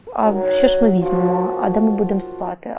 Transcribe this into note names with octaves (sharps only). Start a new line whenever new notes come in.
D#3 F#3
F3 F#4